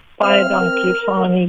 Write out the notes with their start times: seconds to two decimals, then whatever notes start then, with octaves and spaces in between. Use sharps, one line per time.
0.23 C4 C5 E5 F5 F6
0.61 A#4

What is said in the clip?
Baie dankie Fani.